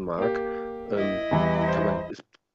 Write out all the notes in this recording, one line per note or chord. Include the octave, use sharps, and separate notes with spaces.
A#3 G4
E4 D#5
E2 E3 G3
C5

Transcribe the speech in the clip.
mag, ähm, kann man, ist,